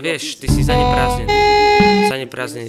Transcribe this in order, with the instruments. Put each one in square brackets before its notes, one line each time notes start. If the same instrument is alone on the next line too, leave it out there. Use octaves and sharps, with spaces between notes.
[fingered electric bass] F1 C#2 D4
[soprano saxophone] B3
G#4
[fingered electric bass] G3